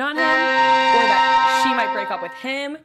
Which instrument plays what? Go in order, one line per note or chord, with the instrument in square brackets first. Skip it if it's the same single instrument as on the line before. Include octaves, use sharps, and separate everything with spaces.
[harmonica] C4 [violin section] A#5 [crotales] A#6